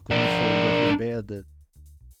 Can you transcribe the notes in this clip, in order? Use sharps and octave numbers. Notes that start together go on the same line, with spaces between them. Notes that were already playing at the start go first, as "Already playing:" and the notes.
D4 A#4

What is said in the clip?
que lançou o Breaking Bad.